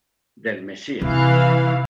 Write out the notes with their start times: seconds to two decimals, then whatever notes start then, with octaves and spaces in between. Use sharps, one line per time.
1.01 C3 E3 F5